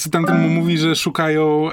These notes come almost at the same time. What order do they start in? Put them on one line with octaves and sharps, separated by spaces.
G3 C4 A3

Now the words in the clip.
tamten mu mówi, że szukają,